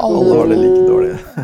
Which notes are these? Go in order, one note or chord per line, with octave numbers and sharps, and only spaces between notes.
F3
F#3
D#3
E3
F#3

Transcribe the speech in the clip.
Og Alle har det like dårlig.